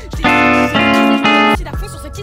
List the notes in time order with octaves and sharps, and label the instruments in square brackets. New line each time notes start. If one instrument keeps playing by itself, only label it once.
[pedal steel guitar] B3 D4 F4 A4
A3 C#4 F4
A3 D4 G#4